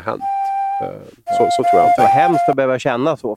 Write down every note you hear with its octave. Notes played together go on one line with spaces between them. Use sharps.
G5
F5
F5
G5
F5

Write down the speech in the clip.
hänt. Eh, så, så tror jag Det var hemskt att behöva känna så.